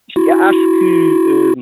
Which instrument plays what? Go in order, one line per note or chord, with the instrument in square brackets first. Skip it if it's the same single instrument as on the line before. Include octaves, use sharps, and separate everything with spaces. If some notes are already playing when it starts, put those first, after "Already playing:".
[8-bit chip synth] E4 F#4